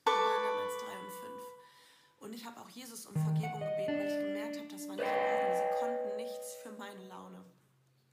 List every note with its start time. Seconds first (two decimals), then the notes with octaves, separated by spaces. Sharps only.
0.06 A4 B4 C#6 D6
3.15 D#3
3.43 F#5
3.61 D#5
3.88 D4
4.99 B4 C#5 D#5 G5